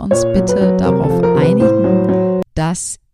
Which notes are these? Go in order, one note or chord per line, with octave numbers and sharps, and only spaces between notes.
A#2 C#5
F#3
B4
F#3
C3 A#4
A4
F3
A#4
C3
B4
A2 C5
F#3
F#3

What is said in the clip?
uns bitte darauf einigen, dass